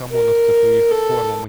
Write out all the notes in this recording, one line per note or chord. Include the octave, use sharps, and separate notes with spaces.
A#4
A4